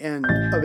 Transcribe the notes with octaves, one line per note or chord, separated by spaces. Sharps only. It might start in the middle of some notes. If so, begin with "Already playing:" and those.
G6
A1 A6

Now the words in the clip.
end of